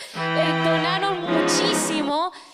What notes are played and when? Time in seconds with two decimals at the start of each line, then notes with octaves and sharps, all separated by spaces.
0.16 E3 E4 G5
1.27 E3 F3 G#3 B3 C#4 D#4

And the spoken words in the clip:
donaron muchísimo